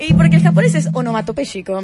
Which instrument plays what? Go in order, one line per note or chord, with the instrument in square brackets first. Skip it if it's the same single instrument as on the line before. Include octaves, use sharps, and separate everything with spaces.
[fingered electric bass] D#3 E3 G3 G#3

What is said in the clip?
Y porque el japonés es onomatopéyico.